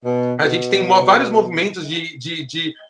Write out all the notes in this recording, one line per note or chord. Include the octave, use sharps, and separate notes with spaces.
B2
B2